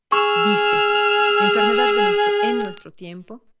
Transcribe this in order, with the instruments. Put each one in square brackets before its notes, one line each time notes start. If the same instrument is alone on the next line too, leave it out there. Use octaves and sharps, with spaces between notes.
[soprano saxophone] G#4 [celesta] C#6 [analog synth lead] E6 [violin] F6